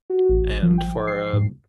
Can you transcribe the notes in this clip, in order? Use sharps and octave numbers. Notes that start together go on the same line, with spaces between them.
F#4
A1
F3
G5
C7
G#2